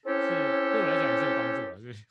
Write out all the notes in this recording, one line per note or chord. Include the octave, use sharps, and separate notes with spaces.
C4 C#4 E4 G4 A4 C#5